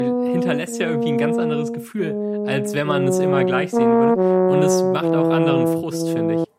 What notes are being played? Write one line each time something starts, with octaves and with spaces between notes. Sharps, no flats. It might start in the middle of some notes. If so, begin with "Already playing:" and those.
Already playing: B3
A#3
G#3
F#3
A#3
F#3
E3
E3